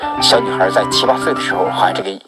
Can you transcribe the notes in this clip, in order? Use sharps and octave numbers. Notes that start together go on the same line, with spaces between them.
D4 A5
A5
C3 G5
A5
G3 B5
C3
D4
C3
B5
G3 C6
C3 D6
D4 F6
C3 E6
G3 G5
C3 F5
E4